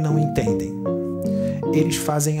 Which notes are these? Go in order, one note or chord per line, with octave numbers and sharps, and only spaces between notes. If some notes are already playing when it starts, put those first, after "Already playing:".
Already playing: F5
A#2 G3 A#3 E4
A#2 G3 D4 A#4
G2 F3 C#4 F4 C#5
G2 D3 G3 A#3
A2 F3 C#4 E4 A#4